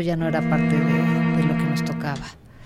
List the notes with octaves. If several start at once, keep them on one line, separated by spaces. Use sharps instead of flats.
E3 A#3